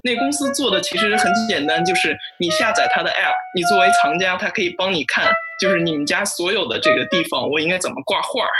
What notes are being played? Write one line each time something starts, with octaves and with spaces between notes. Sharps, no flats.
F5
C#5
D5
E5
F#5
F5
F#5
D#5
E5
F5
F#5
F#5
F5
E5
D5
D#5
C#5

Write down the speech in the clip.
那公司做的其实很简单，就是你下载它的 app，你作为藏家，它可以帮你看。就是你们家所有的这个地方，我应该怎么挂画儿？